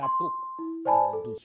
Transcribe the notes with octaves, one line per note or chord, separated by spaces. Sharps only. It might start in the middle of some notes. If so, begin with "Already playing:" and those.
C6
E4
C5 D5 G#5 A5 B5
A4